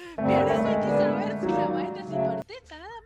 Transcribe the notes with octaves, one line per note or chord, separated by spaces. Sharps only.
G2 D3 G3 A3 C4
A#3
A3
G#3
D3 G3 B3 D4
D#3 F#3 G3 A#3 D#4
C#3 F#3 A3